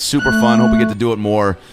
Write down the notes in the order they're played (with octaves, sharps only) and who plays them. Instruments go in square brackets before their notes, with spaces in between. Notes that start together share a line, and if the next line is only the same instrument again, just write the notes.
[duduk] A3 [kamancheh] F#6